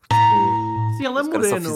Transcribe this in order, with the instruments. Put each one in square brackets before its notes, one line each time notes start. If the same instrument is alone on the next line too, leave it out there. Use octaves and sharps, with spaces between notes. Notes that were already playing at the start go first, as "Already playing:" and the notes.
[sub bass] A2 [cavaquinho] A#5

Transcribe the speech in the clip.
Tipo, Sim, ela é só moreno.